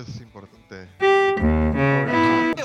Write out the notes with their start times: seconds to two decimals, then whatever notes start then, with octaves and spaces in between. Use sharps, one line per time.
1.01 G4
1.41 D#2
1.76 C#3
2.09 B3 E4